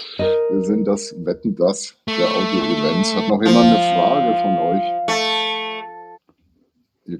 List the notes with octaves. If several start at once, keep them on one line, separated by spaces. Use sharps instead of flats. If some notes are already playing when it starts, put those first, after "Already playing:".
A#4 D#5
A3
F3
A3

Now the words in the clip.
Wir sind das Wetten, das der Audio-Events. Hat noch jemand eine Frage von euch? Ihr